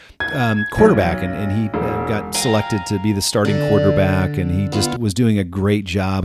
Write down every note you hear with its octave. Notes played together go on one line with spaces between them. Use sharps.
G#6
B1
E1
F5 G5 G#5 A#5
D3
B3 F4